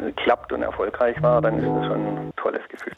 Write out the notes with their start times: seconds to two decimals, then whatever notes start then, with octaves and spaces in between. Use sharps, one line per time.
1.17 D#3
1.58 C4 D#4 F#4 G#4 A4 B4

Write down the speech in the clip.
klappt und erfolgreich war, dann ist das schon ein tolles Gefühl.